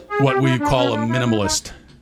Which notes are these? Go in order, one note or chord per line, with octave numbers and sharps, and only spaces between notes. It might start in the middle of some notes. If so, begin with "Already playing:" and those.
G#4
G4
E4
D4
C#4
D4
E4
E4
D#4